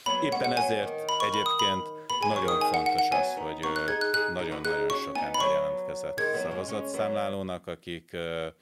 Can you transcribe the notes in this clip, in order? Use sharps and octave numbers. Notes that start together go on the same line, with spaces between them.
F#3 B3 B5
G#3 C#4 F#5
F#5
F#3 B3 G#5
D#3
B5
C#6
B5
D#6
B5
B3 B5
G#3 G#5
F#3 C#6
D#3 G#3
D#6
G#5
F#5
F#5
F#5
F#3 B3 G#5
B3 D#4
B3 D#4 C#6
F#6
D#4 G#4 G#6
F#6
D#4 G#4 F#6
D#4 G#4
F#4 B4
D#4 G#4 F#6
C#4 F#4 C#6
B3 D#4 G#5
B5
F#3 B3 C#6
D#3 G#3 G#6
F#3 B3
G#3 C#4
G#3 C#4
F#3 B3